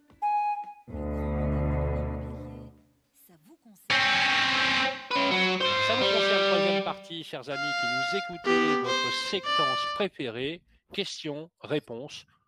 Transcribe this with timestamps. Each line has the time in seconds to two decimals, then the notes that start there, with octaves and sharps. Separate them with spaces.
0.22 G#5
0.90 D2 B2 D3
3.91 C4 C#4
5.11 C#4 B4
5.31 F#3
5.61 G#2 C5
6.01 G3
7.53 F5
8.45 B3 G4
8.86 C5
9.45 D5